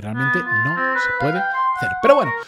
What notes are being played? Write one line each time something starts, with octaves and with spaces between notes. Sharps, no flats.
B3
F4
C4
B4
F5
G5
C6
F#5
C#6
A#4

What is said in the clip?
realmente no se puede hacer. Pero bueno,